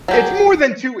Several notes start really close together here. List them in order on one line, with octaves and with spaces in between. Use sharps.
F#3 G4 G#4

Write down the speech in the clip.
It's more than two.